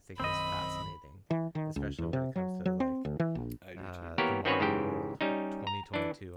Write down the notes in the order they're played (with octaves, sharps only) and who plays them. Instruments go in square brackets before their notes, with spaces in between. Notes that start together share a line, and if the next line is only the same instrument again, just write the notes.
[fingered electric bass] A#1 F#2 D#3 [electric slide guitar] C4 D#5 [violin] B5
[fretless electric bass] E3
D#3
C#2
E2
C3
F#3
F#3
C4
D2
E3
A#1
[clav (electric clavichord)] E3 A#3 B3 G4 A#4 C#5
D#3 C4 C#4 F#4 B4 C#5
G#2 C#3 E3 G4 G5
G3 C#4 D#4
A#5
E3 D4